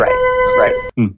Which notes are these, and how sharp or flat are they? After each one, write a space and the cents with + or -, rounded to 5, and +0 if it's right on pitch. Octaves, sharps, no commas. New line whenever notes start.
B4 +40